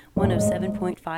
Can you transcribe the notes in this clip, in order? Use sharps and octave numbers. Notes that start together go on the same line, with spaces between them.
F#3
A2
F3
G#3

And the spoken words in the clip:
107.5